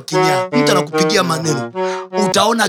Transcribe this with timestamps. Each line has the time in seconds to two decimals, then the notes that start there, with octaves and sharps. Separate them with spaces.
0.13 F#3
0.52 D3
0.92 D#3
1.19 C3
1.41 A2
1.45 A#2
1.73 F#3
2.13 F#3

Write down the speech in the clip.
kinyaa. Mtu anakupigia maneno utaona